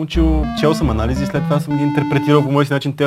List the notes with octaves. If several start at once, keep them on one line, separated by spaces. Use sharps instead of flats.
B1
A#3
A3
D2
G3
E3
D4